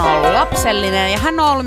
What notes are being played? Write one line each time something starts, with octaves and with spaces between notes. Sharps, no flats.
F4 G4 A#4 C5 E5 F5
A#4 C5 E5 F#5
C4 F#4 C5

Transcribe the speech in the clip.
ollut lapsellinen ja hän on ollut